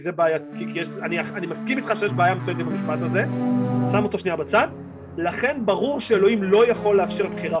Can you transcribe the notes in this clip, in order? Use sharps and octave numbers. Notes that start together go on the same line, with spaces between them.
D3
A3
D3
A3
D3
D3
B2
B2
G3
B2
B3
B3
F2
C#3
G1
C#3
G1
G1
G#2
F3
A#1
G#3
F3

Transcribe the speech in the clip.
זה בעיה, כי יש, אני, אני מסכים איתך שיש בעיה מסוימת עם המשפט הזה, שם אותו שנייה בצד, לכן ברור שאלוהים לא יכול לאפשר בחירה